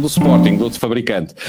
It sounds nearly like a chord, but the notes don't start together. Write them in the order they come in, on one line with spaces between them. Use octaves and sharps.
F3 D4 B3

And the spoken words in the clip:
do Sporting, de outro fabricante.